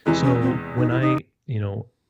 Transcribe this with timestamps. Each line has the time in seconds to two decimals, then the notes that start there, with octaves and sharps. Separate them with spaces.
0.06 E2 C3 E3 G#3 E4
0.23 C#4
0.41 C4
0.78 D#4
0.89 E4
1.01 D#4